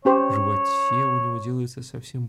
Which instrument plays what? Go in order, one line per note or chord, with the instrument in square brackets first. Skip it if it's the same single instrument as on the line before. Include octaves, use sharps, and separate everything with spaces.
[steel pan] C#4 G4 C5 [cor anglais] C#5